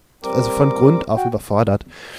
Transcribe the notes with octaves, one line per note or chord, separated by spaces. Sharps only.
G3 C4 A#4 D6
F#4 G5